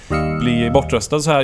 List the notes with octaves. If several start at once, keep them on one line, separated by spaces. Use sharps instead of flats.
D#2 G3 D#5 F5 E6 C#7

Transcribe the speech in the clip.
bli bortröstad så här.